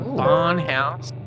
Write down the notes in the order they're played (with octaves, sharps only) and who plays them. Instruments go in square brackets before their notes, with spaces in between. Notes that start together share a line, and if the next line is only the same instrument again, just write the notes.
[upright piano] C5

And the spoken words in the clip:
barn house.